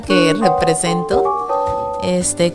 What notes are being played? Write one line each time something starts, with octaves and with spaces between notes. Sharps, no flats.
D4 A#4 C#5 C#6 F#6 C#7
B4 C#5 F#5 G5 C6 D#6
A4 G5 C6
G4 A#4 C#5 F#5
G#5 C#6 D6
B4 C#5 G5 A5 D#6